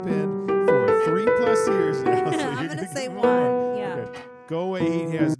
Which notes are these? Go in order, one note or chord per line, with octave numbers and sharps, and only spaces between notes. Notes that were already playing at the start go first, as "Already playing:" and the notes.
Already playing: F#3
G3
G4
B4
A4
A4
B4
A4
G4
F#4
B3
E3
D#3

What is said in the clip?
been for three plus years now. So I'm gonna gonna say a one, yeah. Okay. Go away heat. He has